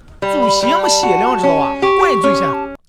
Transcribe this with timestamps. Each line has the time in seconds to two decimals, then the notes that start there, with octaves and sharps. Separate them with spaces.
0.22 G3
0.42 B5
0.63 G3 B5
0.83 A5
1.03 F#4
1.43 C#4
1.82 G4 C#6
2.24 C#4
2.53 A5